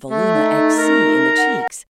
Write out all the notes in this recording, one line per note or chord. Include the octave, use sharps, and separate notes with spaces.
A3
D#4
A#4
F#5